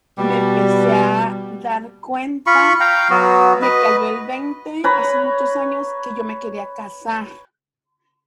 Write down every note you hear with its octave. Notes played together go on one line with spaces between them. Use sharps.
B2 G3
F4 B5 C#6
F5 G5 A#5
F#3 B3 F#4
B4 D#5
B4 C#5 A#5 B5